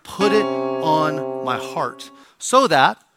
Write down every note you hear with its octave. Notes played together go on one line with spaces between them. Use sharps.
C3 C#4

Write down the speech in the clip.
put it on my heart so that